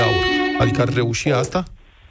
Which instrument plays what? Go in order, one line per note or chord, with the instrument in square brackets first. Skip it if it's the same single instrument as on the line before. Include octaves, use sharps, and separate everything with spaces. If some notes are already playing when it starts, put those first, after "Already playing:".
Already playing: [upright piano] F4 [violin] F#4
[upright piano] D4
C#3